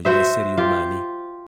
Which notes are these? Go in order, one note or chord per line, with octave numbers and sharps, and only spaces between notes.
F#4 C5 E5
F4 G4